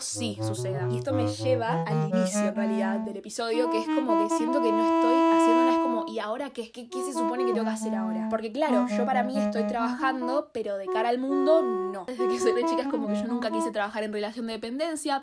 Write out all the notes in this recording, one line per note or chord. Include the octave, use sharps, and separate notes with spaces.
G#2
A2
B2
C#3
B2
G#2
A2
E3
D#3
F#3
G#3
A3
D#4
E4
D#4
E4
E4
D#4
E4
F#4
E4
F#4
G#3
A3
A3
B3
G#3
G#3
G#3
G#3
B3
D#4
E4
F#4
F#4
F#4
F#4
E4
C#4
D#4
C#4
G#3
B3
E4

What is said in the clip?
sí suceda. Y esto me lleva al inicio en realidad del episodio, que es como que siento que no estoy haciendo nada, es como, ¿y ahora qué, qué, qué se supone que tengo que hacer ahora? Porque claro, yo para mí estoy trabajando, pero de cara al mundo, no. Desde que soy chica es como que yo nunca quise trabajar en relación de dependencia,